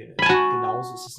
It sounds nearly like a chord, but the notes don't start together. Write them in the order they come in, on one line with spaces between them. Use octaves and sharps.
B5 G#5 A5 F#4